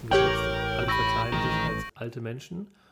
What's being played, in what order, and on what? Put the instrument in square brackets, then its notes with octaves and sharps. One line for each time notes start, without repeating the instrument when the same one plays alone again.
[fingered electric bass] A1 [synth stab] G4 C#5 G5 [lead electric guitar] A#4 [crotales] G6 D7 F#7
[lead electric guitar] E4 B5 [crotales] C#6 A#6
[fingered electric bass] A1 [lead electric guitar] D#3